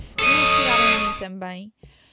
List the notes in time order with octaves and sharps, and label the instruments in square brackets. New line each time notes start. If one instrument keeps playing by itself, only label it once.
[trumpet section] C#4 C#5 D#6 [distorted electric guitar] A4 D#5